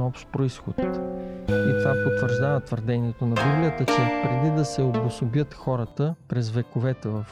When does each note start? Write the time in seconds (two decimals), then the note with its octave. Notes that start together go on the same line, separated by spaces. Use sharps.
0.78 F#3 C4
1.48 G#2 B4
3.36 E2 A#3 C5 G#5
3.88 A#3 D4 A#4
4.94 A3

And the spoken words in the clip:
общ происход– и това потвърждава твърдението на Библията, че преди да се обособят хората през вековете в